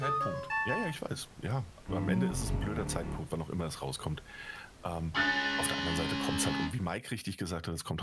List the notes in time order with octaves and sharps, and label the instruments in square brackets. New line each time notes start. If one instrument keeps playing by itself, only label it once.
[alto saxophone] A4 [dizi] D#6
[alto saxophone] C#5
[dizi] C6
[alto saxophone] A5 [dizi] C#6
[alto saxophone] A5
[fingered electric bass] G2
F#3
F1
F#1
D#2
D1
D1
[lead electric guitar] G#3 C#4 [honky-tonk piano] F#6 A6 C#7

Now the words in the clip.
Um Zeitpunkt. Ja, ja, ich weiß. Ja, am Ende ist es ein blöder Zeitpunkt, wann auch immer es rauskommt. Ähm, auf der anderen Seite kommt es halt, und wie Mike richtig gesagt hat, es kommt